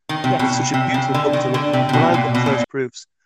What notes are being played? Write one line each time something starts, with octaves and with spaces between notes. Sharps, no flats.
D#3
C3
B2
C3
C#3
D3
D#3
D3
C3
C3
B2
A#2
B2
A#2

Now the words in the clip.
Yes. It's such a beautiful book to look through. When I got the first proofs,